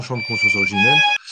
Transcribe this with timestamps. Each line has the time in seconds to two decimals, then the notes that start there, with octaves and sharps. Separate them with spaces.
0.18 D7
0.73 G#5